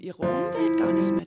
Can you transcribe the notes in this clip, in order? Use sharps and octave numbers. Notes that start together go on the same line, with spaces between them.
F3 F4
E4
F3
G3